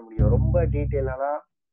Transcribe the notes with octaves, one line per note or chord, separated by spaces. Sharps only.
C2 G#2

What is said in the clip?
முடியும். ரொம்ப டீட்டெயிலாலாம்